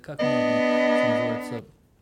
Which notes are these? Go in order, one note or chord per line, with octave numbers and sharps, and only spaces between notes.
B3 D4 D#5